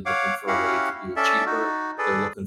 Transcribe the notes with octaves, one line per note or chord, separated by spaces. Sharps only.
C#5 F5 F#5 D6
C#4 E4 F#4 G4 F5 F#5
C#4 A4 D5 E5
D#4 F#4
G#4 A4 B4 D5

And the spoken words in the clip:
looking for a way to do it cheaper they're looking